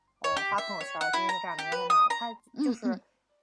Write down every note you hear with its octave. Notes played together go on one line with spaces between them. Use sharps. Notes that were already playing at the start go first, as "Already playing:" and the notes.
C#5
G4
E5
C#5
F#5
E4
A#5
G4
B4
D#6
A#5